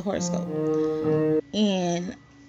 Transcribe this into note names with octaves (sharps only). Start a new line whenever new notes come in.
F3
D#3
D#3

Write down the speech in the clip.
horoscope. And